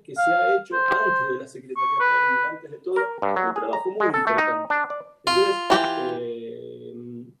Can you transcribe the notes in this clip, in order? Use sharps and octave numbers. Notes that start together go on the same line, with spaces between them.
F5
C5
C#6
B4
A#4
G2
F#3
G#4
A#5
G#3
A4
A3
D#4
D4
D5
F4
E3 G4